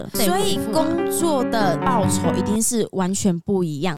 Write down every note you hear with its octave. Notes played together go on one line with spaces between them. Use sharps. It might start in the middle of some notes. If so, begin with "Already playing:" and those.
G3
G4
C#4
C#4
G4
G3
C#4
D3
F#3
G2
B3